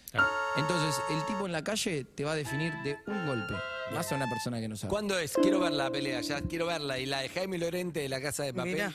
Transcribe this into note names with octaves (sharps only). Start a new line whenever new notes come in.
A4 C#5 A#5 F6
E4 A5
C4 A4 F6
C5 E5
A5
D4 E4 C5